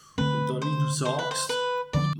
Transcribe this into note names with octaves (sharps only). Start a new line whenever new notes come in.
D3 A3 C4 B4
C5
C5
B4
C5
B4
D3 F3 B3 D5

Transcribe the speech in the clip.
Und dann, wie du sagst, gibt